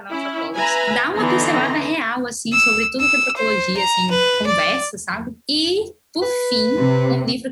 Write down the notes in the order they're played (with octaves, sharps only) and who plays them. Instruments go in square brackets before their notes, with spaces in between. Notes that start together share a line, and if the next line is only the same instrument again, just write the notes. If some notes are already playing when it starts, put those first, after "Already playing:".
[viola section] C#4 E4
B4 E5 G#5 A#5
D3 E3 B3 D#4 A#5 C6
[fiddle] E6
E6
C5
A#5
B4
D5
[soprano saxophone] B4
[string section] C3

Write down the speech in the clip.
Não Antropólogos. Dá uma pincelada real, assim, sobre tudo que a antropologia, assim, conversa, sabe? E, por fim, um livro